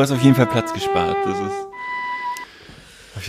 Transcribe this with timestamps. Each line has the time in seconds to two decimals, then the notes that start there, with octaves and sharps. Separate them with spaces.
0.14 E4
0.81 G4
1.76 B5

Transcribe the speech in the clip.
hast auf jeden Fall Platz gespart. Das ist auf